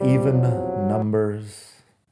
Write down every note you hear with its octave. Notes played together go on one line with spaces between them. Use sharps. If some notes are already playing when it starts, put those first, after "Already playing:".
Already playing: E2 C3 F3 G3
F#3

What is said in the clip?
even numbers,